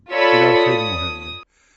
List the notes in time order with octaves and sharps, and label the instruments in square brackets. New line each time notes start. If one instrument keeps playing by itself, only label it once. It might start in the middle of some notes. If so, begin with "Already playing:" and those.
[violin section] F4 A4 C#5 D5 B5 E6
D#6